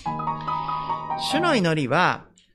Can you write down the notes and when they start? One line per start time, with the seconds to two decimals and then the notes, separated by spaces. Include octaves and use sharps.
0.06 D#2 D#3 G#5 B5
0.19 D#6
0.27 A#5 C#6
0.47 B5 D#6
0.68 B5 D#6
0.89 A#5 C#6
1.10 G5 A#5
1.31 D#2 D#3 D#5 G5